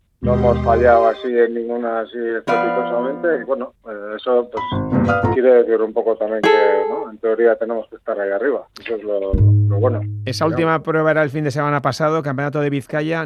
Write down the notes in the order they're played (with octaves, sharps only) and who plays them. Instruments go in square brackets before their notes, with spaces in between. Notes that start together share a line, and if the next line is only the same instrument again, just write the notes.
[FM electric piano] D#2 B2 G#3 [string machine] G4 D#5 C6
[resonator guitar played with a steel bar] F3 B3 B4 D5 F5
[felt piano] B5
G#1
F#1 E2 G2 A#2
B4 D5 F5 D#6 F6
A1 F4 A4 A#5
[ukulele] G#4 A4
[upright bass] G#2 D#4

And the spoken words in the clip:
no hemos fallado así en ninguna así estrepitosamente y bueno, eh, eso pues quiere decir un poco también que, ¿no? En teoría tenemos que estar ahí arriba. Eso es lo, lo bueno. Esa última prueba era el fin de semana pasado, Campeonato de Vizcaya.